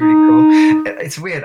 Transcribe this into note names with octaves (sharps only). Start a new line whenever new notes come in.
D#4